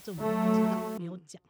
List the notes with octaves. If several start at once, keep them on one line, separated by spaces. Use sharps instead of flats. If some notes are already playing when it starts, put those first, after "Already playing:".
F#3 A3